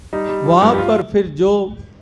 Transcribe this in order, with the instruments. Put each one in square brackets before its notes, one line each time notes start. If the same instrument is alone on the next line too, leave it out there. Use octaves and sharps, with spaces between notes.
[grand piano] G3 D#4
G3
F3
G2
G4
F4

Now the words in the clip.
वहाँ पर फिर जो